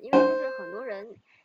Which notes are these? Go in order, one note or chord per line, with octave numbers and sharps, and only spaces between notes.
C5